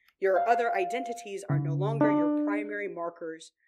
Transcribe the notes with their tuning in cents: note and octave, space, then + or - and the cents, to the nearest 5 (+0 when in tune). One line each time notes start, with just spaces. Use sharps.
F5 +0
D3 -45
D4 +20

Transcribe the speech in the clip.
your other identities are no longer your primary markers